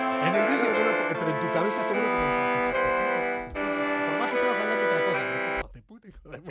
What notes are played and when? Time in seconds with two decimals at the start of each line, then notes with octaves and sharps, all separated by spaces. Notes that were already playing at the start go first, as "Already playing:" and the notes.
Already playing: A2 F3 C4 E4
0.33 E3 A3 D4 F4 E5
0.73 C5
1.13 F3 A3 E4
1.93 E3 G3 B3
2.72 E3 G3 B3 C5
3.52 E3 G3 D4
4.32 B2 G3 B3 E4 B4
5.12 E3 G3 C4